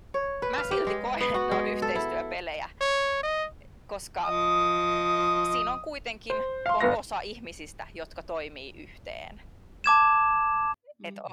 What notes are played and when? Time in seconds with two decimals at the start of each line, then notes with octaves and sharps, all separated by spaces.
0.14 C#5
0.42 B4
0.58 F5
0.71 G4
0.87 G#3
1.21 B3
1.34 F#4
1.51 G#3
1.82 A4
1.95 E4
2.81 C#5
3.23 D#5
4.24 F3 D#5 D#6
6.30 C5
6.66 F5 C6
6.80 G1 B3 F5 A#6
9.84 A5 D6 G#6 E7